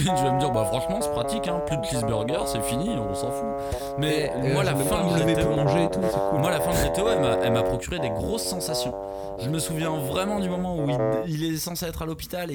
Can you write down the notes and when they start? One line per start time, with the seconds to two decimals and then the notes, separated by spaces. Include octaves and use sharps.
0.08 F#3
0.54 E3
1.00 D3
1.23 C#3
1.47 D3
1.69 E3
1.94 D3
2.02 C#3
2.11 D3
2.28 B2
2.40 C#3
2.87 C#3
3.72 B2
3.80 C#3
4.21 F#2
4.26 E2
4.49 F#2
4.72 G2
4.85 F#2
4.97 G2
5.19 A2
5.57 A2
5.65 G2
5.89 F#2
6.02 A2
6.12 G2
6.58 E2
7.05 F#2
7.97 E2
8.21 F#2
8.44 F#2
8.68 B2
8.92 G2
9.37 F#2
9.80 E2
9.84 F#2
10.77 A2
10.87 B2
10.98 A2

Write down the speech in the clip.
tu vas me dire bah franchement c'est pratique hein, plus de cheeseburger c'est fini on s'en fout. Mais Eh, euh, moi la même fin pas de me lever GTO, pour manger et tout, c'est cool. moi la fin de GTO elle m'a- elle m'a procuré des grosses sensations. Je me souviens vraiment du moment où il, il est censé être à l'hôpital et